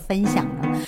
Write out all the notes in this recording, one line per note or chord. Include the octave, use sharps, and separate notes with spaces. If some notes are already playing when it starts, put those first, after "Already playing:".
G#2 D#3 B3
D#3 B3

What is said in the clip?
分享呢，